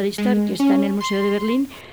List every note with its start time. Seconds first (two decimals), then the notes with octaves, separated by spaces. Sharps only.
0.18 G#3
0.60 C#4
1.01 C6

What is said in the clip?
de Istar, que está en el Museo de Berlín,